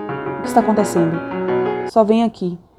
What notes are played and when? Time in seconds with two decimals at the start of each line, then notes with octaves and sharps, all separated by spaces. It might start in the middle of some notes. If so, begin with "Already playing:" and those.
Already playing: G#3 D#4
0.09 C#3
0.26 C#3
0.44 B3
0.61 G#3
0.79 A#2
0.96 A#2
1.14 C#4
1.31 F#3
1.48 B2
1.66 G#4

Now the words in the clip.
O que está acontecendo? Só vem aqui.